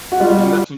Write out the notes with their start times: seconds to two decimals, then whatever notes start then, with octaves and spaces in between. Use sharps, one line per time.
0.12 F#4
0.20 G3 F4